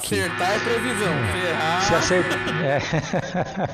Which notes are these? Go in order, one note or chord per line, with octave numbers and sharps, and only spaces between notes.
G#2 B2 E3 B3 F4 F#4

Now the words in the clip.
Se aqui. acertar é previsão, é. ferrar. Se acertar. É.